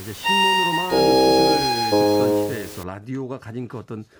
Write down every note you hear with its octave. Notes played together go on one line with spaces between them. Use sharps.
A#5
C2 G#5
G#2